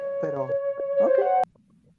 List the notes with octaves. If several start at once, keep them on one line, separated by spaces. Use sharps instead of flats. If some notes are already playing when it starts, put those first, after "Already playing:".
Already playing: C#5
C#5
C5
F#5